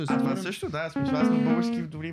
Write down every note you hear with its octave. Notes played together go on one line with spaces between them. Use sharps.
A#3 C4
C#4
C4
A3 B3
A#3